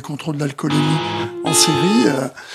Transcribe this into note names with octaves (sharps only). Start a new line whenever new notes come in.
G#2 E3 F4
D4 F4 G#4 A4 A5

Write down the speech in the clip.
contrôles d'alcoolémie en série, euh,